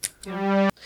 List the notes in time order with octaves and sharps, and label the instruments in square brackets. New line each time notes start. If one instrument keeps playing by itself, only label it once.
[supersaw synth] G3